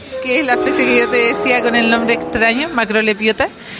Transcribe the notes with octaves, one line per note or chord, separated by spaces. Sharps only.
C5
D#4 F#4 G#4
B1 E2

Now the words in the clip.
que es la especie que yo te decía con el nombre extraño, macrolepiota,